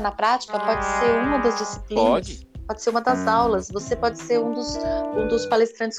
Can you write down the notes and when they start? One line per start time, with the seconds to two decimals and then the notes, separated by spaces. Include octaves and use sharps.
0.50 G3 G#3
3.09 F#2
3.77 D#3 E3 C4
4.33 D4
4.74 E4 A#4 E5
5.12 G2 D3 D#3 B4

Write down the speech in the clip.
na prática pode ser uma das disciplinas. Pode. Pode ser uma das aulas. Você pode ser um dos, um dos palestrantes